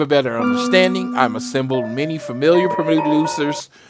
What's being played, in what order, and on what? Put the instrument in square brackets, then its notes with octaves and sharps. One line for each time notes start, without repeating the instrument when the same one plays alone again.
[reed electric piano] B3 D6 F6
[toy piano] D#5
[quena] D5
[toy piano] F4 C#5
G#4 A5 A#5
C5 A#5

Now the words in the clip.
a better understanding, I'm assembled many familiar producers,